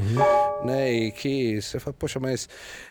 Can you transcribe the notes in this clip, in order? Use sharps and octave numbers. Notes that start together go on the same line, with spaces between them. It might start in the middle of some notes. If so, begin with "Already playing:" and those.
G#4 D5 G#5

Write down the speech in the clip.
Uhum. Né? E que você fala, poxa, mas